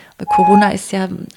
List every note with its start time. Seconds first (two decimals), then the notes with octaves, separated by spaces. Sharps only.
0.28 G#5